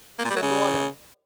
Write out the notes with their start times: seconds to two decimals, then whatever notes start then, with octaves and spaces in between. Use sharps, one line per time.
0.19 A#3
0.25 A#2
0.30 G3
0.36 F#3
0.42 C#3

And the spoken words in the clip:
dizendo: olha,